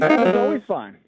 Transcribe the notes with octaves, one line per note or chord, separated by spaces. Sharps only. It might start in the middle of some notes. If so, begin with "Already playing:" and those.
D#3
D#4
A#3
F#3
G#3